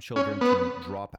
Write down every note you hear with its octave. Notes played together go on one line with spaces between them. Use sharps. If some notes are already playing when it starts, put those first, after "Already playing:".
C#4
B3